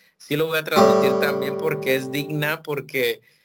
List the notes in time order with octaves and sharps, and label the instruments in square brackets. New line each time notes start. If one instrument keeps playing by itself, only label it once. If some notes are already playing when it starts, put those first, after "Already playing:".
[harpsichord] A2 G3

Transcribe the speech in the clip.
sí lo voy a transmitir también porque es digna, porque